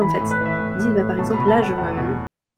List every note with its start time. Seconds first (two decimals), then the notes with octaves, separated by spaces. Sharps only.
0.01 E3 B5
0.20 A2
0.31 B4
0.40 E3
0.46 E5
0.59 A2
0.79 A2
0.99 A2
1.19 B2 A5
1.34 B2 B5
1.48 A5
1.57 B2 F#5
1.78 E2 F#5
1.97 B2